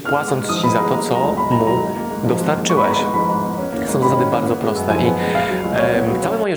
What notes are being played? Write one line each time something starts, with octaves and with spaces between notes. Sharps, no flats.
B3 F6
G#3
G#2
F3 D#6
B3 B5
G#3 A#5
A#3 A#5
F#3
A#5
C#2
B2 B5
A#3 A#5
F#3 A#5
G#2
A#3
G#2
F3
G#2
A#3
G#2 C#6
B5
B3 A#5
B5
G#2
F3 B5
G#2
B3
C#4
A#3
G#2
D#3 B5
C#4
A#3
B3
G#3
F#2
F3 G#5
B3
G#3
B3 F5
F#3
C#2
B2 C#5
B3
F#3
C#4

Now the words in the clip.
płacąc Ci za to, co mu dostarczyłeś. Są zasady bardzo proste i całe moje